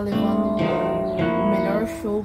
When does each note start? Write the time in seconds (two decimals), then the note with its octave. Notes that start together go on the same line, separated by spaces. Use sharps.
0.12 A3 C4 D4 F4
0.59 E3 F3 A3 D#4 E5 F5
1.19 F3 A#3 E4 F#4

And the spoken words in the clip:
levando o, o melhor show